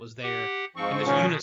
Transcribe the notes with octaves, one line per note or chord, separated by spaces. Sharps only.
G4 F#5
G#2 F3 C4 C#6
B2 D#3 C#4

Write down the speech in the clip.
was there. And this unit